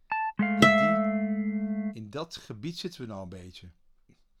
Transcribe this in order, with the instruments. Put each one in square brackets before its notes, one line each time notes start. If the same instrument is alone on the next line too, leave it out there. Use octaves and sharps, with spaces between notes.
[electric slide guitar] A5
G#3 A3 F5
[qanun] E5